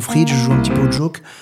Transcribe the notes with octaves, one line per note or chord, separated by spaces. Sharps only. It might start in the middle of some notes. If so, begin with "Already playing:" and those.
A#3
A#3
C2
C3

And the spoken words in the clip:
fridge je joue un petit peu au joke